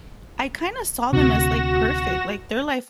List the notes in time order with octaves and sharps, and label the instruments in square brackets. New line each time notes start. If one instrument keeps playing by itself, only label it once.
[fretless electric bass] D2 C3 [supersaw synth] F#4 A#6 E7